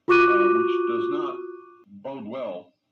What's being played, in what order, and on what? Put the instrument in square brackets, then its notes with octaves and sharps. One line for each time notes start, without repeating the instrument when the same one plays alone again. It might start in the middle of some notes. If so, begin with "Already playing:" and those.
[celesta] F4 F#4 C#6 D6 F#6 D#7